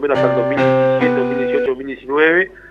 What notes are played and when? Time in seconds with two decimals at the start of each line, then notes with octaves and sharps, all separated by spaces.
0.15 C3 D5
0.57 C3 C5
1.01 B3 B4